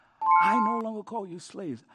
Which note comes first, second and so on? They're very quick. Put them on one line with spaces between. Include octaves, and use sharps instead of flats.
A5 C6 C#7 F6